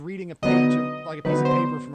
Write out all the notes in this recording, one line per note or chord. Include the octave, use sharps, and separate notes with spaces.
D3 F#3 B3 D#4 D#5
D3 F#3 B3 D#4 B4
C5